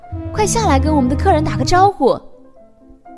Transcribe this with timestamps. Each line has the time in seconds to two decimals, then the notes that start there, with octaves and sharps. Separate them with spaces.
0.12 F#2 E4
0.36 D#3 A3
0.60 E2 C4
0.84 C3 F#3
1.08 E2 D#4
1.32 C3 F#3
1.56 A2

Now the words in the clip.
快下来跟我们的客人打个招呼。”